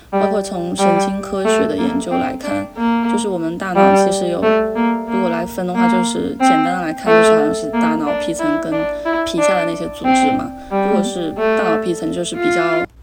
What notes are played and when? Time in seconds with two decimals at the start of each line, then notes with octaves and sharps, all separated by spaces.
0.13 G3
0.79 G3
1.45 A3
1.78 A#3
2.11 C4
2.44 D4
2.77 A#3
3.76 G3
4.43 A3
4.76 A#3
5.09 A#3
5.75 A#3
6.41 C4
7.07 A3
7.74 A#3
8.07 D4
8.39 E4
8.72 D4
9.06 E4
9.39 D4
10.05 C4
10.71 G3
11.38 A3
12.37 F4